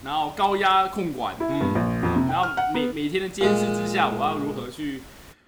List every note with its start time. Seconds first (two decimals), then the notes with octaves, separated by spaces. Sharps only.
1.40 E4
1.61 G2
1.75 A#1
2.03 F2
2.16 C3
2.29 G5
2.43 F6
2.57 F#5
2.74 B3
3.41 A#2 G#3